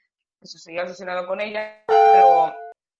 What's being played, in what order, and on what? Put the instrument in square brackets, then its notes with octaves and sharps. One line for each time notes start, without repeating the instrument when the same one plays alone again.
[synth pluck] A4 F5 F#6 [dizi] G5